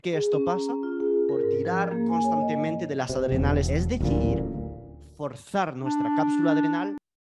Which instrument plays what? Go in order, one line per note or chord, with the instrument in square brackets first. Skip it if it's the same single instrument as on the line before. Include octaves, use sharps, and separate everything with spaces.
[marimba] G#4
C#4
A#5
F4
G#4
A#4
G#2
F3
A#3
G#5
C#5
D#5
[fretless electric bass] C3
E1
D1 A1 D2 A#2
[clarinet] D4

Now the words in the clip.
qué esto pasa? Por tirar constantemente de las adrenales, es decir, forzar nuestra cápsula adrenal